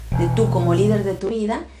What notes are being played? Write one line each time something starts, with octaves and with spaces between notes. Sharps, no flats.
E1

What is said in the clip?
de tú como líder de tu vida